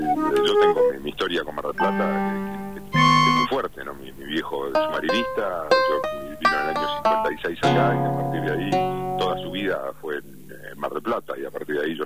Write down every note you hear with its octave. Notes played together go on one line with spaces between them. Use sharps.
F#5
D#4
G#4
G#4
B4
G3 G5 A5 G6
D#3 B3 C6 C#6 A6 C#7
D#4
C5
C5
D#5
G4
D4
A3
C#3 F3 A#3 B3
F#3